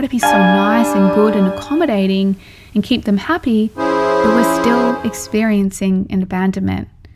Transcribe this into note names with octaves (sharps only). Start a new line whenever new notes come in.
G3 D4 F5 G#5 A5
F3 C#4 E4 G#4 C5